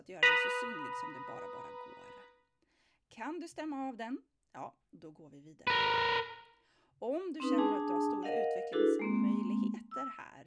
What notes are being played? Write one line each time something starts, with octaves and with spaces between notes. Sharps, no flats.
B4 A#5 B5 D#6
A#4 B4
C4 C#4 D#4 B4 D#6
D4 G#4 G#5 A5 D#6
A#4 D#5 F5 F#5
D4 E4 F#4 G#4 A4 B4
G#3 A#3 C4
E6